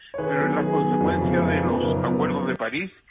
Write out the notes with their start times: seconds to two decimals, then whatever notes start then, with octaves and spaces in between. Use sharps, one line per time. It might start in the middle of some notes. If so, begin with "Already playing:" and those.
0.14 C#5
0.18 D#3 G#4 B4
0.39 F#3 B3
0.60 D#3 G#4
0.80 F#3 B3
1.01 F2
1.22 C#3 F3 B3 D#4
1.42 F2
1.62 C#3 F3 B3 D#4
1.83 F#2 A#4
2.04 F3 B3 D#4
2.25 F#2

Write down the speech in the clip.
pero en las consecuencias de los acuerdos de París